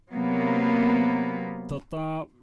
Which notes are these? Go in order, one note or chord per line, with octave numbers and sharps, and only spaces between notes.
C3 F#3 A#3 B3